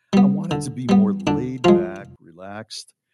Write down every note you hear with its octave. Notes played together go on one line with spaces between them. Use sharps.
G3 B3
D3
G3 B3
D3 D4
F3 G#3 F4